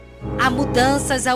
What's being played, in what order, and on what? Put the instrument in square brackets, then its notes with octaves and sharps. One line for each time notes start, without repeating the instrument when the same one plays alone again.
[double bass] C2 G#2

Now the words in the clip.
a mudanças, a